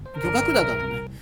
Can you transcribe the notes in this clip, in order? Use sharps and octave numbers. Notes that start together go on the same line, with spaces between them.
A#4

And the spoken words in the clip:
漁獲高のね、